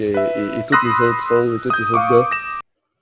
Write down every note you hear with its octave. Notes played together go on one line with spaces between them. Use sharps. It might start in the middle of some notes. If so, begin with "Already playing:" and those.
B4 E5
B5 C6 D#6 E6 F#6 A#6
D#6 G6
F5 C#6 D6
A#6 E7